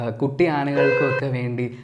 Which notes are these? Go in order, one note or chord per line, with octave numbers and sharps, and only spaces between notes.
G#4 B4 C5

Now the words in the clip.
കുട്ടി ആനകൾക്കും ഒക്കെ വേണ്ടി